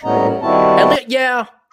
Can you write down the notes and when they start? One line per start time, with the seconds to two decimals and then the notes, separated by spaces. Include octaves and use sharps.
0.04 A2 G3 B3 C#4 D#5 A#5
0.42 D#3 G3 C4 E4 F#4 A5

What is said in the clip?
True. At least, yeah,